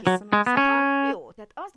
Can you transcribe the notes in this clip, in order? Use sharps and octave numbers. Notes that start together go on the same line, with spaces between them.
F#3
G#3
B3
C#4